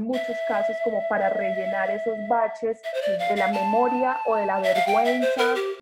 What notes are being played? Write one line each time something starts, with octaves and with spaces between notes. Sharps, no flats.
E5
E5
C5
D5
F5
F5
A5
E5
F5
G5
E5
C5
A#4
G4